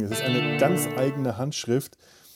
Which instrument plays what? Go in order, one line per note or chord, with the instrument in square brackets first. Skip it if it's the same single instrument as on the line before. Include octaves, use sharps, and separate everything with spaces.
[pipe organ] A#2 D3 [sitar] A3